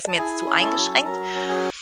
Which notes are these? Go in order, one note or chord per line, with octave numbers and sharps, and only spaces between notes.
A5
E4 G#4 G#5
C#4
A4 A5
F#3
F#3 A#4 A#5
C#4
G#4 G#5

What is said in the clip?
es mir jetzt zu eingeschränkt.